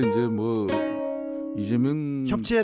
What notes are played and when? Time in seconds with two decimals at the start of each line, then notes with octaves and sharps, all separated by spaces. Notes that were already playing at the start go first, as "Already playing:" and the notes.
0.03 A#4
0.68 C#4 D#4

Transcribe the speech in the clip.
이제 뭐 이재명 협치해야